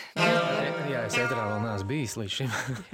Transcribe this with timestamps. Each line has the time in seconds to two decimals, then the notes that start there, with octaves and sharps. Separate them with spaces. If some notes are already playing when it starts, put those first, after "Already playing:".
0.16 D#3 E3 G3
1.13 A#3